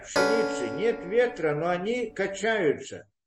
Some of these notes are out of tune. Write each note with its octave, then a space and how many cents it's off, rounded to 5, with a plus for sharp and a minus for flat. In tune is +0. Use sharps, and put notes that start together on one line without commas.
D3 +0 C#4 +15 B4 +0